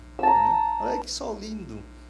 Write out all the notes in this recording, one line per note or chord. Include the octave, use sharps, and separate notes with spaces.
A5 A#5 E6